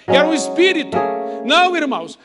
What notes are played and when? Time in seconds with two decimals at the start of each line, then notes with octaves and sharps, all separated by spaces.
0.08 F#3 G#3 C#4 D#4
0.92 A3 A#3 C#4 G#4